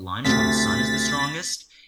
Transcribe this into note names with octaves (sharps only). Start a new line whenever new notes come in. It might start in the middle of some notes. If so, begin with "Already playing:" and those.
D2 C3 A6 B6